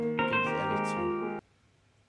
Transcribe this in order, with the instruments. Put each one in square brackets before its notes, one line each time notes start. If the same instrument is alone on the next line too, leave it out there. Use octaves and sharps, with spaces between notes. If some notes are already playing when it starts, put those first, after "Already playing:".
Already playing: [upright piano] D#3 A#3
[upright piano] C4 [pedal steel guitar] A#4
[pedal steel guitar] C5
[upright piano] D#3 [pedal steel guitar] G4 A#4
[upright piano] G#3
F4
G#3